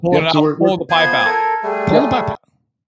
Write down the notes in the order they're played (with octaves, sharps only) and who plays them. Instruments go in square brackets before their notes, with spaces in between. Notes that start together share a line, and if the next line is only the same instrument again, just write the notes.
[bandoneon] F3 B3 C5 [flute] G#6
[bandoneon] A4 A#4
[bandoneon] G3 A3 [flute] G#4